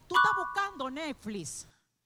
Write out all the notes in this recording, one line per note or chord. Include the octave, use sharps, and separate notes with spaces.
B5 C#6 D6 F#6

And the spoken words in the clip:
Tú estás buscando Netflix.